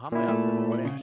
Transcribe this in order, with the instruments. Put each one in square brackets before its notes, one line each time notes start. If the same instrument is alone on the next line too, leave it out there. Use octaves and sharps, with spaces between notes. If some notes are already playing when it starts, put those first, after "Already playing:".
[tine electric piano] A#2 E4
[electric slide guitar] A3
C#3